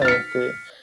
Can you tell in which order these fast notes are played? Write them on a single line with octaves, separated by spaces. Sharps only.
A6 F6 C#7 B6